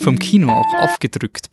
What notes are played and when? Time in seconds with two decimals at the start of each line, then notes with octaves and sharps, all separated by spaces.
0.01 F#3 D#4
0.49 A5
0.72 F4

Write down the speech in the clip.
vom Kino auch aufgedrückt